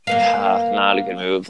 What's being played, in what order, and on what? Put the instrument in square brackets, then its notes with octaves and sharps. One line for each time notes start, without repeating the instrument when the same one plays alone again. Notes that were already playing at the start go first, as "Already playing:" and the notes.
[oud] A#3 B4 F5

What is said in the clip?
uh, not a good move.